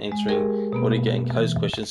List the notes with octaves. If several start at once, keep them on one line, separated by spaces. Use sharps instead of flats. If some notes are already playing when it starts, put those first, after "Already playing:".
G#3
G4 G#4 A#4 G5
B2 A#3 B3
E3